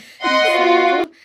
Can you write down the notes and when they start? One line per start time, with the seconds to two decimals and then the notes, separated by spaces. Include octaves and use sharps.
0.21 D#5 F#5 C6
0.53 F4 F#4